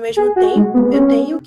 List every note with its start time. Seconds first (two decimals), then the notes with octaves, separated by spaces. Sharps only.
0.17 G#4
0.36 F#4
0.56 G#3
0.74 B3
0.93 C#4